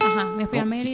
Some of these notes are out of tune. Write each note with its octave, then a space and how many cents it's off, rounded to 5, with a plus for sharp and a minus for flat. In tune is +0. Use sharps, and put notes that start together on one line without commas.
A4 -30